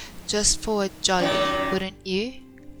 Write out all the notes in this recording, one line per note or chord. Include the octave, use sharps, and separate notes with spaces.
F#2 A#2 D#3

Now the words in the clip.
just for a jolly, wouldn't you?